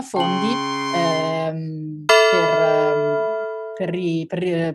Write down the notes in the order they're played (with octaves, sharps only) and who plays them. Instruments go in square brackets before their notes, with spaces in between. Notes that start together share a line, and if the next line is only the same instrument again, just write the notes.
[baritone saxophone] C#3 [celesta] G5 F#7 [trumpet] C6
[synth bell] A4 E5 B5 F6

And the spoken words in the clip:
fondi ehm, per, ehm, per, per,